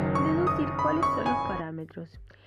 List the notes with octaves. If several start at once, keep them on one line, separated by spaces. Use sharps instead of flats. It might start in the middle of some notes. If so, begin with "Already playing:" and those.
Already playing: F#1 F#2 D#3 F#3
C#6
D#6
B5
C#6
G#5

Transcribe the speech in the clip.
deducir cuáles son los parámetros